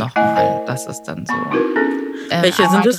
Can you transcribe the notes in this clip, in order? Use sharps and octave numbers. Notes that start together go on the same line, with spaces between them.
A3 E4 D#5 F#5 G#5
A#4 C5 D#5 G#5
B3 B5 C#6
C4 D#4 E4 F#4 A#4 B4
B3 C#4 G#4 A4
G#5 A5 C#6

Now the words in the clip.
nochmal. Das ist dann so. Äh, Welche einmal sind es?